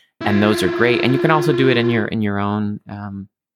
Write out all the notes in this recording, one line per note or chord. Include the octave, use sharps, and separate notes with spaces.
E4 F4